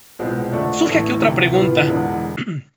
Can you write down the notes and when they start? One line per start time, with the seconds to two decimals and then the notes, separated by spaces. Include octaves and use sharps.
0.19 C2 B2 G#3 C4 F4
0.52 F2 D3 A3 D4 A4
0.86 A1 A2 E3 A3
1.20 D2 C3 E3
1.54 A2 E3 B3 F4
1.87 E1 E2 D3 G#3